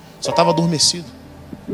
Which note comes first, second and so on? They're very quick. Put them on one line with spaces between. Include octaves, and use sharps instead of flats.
C#5 D5 A#5